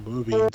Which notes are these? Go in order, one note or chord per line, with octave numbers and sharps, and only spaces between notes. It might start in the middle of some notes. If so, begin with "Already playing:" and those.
A3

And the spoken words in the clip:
movie and